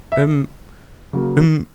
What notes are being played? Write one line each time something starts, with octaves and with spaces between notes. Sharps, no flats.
E5
C#3 F#3 A#3